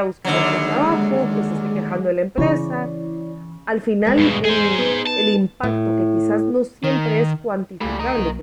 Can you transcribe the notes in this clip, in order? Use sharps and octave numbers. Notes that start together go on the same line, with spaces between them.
D#2 D3 F#3
G#3
C#3 E3 E4 C#5 D5
E2 G#3
G2 B2
G#4 C5
B3 D#4
A5
A2
D#3
C#2 A#2 G3 A3
A#4 D#5
B1 F#3 A#3